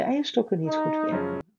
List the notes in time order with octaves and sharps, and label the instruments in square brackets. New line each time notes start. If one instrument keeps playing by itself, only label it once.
[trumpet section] D#4
[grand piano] F#2 C#3 F3 G#3 C#4